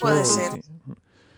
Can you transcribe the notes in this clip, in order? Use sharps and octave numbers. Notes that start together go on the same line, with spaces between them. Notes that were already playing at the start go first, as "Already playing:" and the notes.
Already playing: F#4
C4
G#3